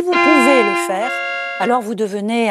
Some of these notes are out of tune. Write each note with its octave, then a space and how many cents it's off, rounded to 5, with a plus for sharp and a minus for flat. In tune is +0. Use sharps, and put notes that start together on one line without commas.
F4 -20 G5 +30
C#5 -15 F5 +0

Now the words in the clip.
vous pouvez le faire, alors vous devenez